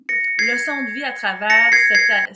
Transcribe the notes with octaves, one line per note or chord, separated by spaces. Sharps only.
A#6 C#7
G#6 C7
A#6 C#7
G#6 C7
G#6 C7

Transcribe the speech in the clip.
leçon de vie à travers cette,